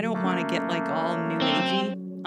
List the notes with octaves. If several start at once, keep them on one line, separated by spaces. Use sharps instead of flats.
A3 A#3
C4